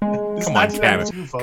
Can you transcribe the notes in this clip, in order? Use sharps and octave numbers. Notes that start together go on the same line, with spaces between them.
G#3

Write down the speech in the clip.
Come on, Canada. folks.